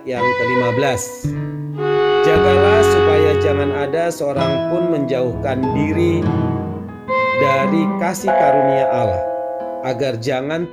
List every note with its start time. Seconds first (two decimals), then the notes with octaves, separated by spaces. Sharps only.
0.18 B4
1.24 D3
1.77 F#4 G#4
2.36 F#2
4.36 E3 B4 E5
5.28 C#2 G#2
5.63 F#2 D#3 G#3 G#4 A5
6.22 B2 E3
7.10 C5
7.61 G3
8.27 C5 C#5 E5 F5 G#5 F#6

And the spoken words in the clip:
yang ke-15. Jagalah supaya jangan ada seorang pun menjauhkan diri dari kasih karunia Allah, agar jangan